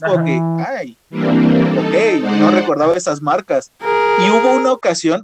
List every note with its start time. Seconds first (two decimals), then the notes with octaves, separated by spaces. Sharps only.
0.12 E3
1.10 E3 G3 A#3 C4 D4
1.69 D#4 A4
2.19 G#3 D#4 C5 D5 F#5
3.83 G#4 A#4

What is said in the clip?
como Ajá. que, ay, ok, no recordaba esas marcas. Y hubo una ocasión,